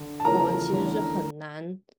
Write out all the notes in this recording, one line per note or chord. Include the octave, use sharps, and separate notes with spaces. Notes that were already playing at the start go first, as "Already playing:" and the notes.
Already playing: D3
A5
E2 C#3 F3 A3 C#4 A#4 A#5
E2 D3 A3 C#4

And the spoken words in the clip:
我们其实是很难